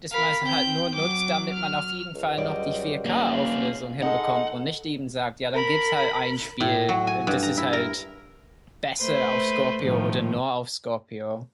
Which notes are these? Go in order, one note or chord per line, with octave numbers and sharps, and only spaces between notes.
A#4 F5 B5
C4 G5 G6
F#3 D6
F6
C#2
F#2 G3 D5 D#5
A#3 C#4
F5
G#3 D#4 A4 D#5 F#5
A#4 B5
A2
F#3
G#5
G2
A#5
E4
A#4
A3 B4 C5
A2 D#3 F3